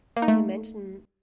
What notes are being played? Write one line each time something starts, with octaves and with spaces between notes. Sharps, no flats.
A#3
D#4
A3